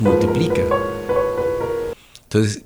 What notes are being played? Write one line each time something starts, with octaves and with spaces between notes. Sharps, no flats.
G#2 F3 A#3 B4
A#4
B4
C#5
B4
C#5
B4
A#4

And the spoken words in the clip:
multiplica. Entonces,